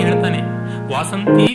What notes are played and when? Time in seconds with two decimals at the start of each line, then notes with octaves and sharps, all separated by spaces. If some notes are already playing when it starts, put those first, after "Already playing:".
Already playing: A#2 F3 G#3 A#4
1.27 D#3 G#3 C5